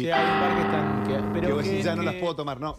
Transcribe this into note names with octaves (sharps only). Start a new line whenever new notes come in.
G#2 G4 G5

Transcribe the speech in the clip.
Sí, hay un par que están. Que, pero Que vos que, decís, ya no que- las puedo tomar, no.